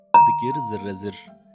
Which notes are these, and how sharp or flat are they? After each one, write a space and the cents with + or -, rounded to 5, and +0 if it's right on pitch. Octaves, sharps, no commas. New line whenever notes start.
A#5 +15